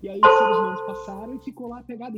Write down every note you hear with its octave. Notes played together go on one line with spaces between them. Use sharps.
A4 C5 A5 C6